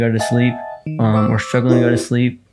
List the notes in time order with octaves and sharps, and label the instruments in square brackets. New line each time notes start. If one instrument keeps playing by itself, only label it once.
[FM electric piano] D#5 E5 F#5 G#5 A5 A6
D#3
C5 C#6 D6 E6
E4 F4 G4 C5 D5 D#5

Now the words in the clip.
to go to sleep um, or struggling to go to sleep.